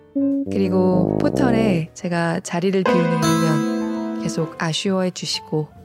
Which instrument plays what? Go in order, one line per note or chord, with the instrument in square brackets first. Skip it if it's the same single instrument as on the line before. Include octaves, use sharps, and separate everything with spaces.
[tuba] C#4
G2
G#1
C2
[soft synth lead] A3 [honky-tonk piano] B3 B4 C5
[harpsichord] E4